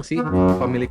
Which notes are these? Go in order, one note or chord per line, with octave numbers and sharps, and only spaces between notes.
B3
D#3
F#2